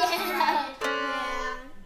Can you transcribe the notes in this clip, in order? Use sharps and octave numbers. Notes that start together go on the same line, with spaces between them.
A3 D#4 E6
C4 C#4 A4 C5 D5 C6 F#6